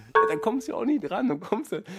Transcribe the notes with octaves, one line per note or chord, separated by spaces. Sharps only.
A4 A#5 C#6 G6 G#6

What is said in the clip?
ja, da kommst du ja auch nie dran. Dann kommst du,